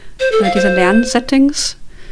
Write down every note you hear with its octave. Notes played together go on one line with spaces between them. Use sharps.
C5
A4
F5
C5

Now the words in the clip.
äh, diese Lernsettings,